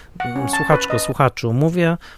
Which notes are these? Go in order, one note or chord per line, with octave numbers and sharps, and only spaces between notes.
F#5
C#4
A5
B4
D#5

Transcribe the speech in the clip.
mm, słuchaczko, słuchaczu, mówię